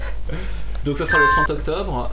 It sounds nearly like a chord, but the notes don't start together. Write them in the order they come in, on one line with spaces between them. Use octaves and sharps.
A6 G6 C6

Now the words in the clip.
Donc ça sera le 30 octobre.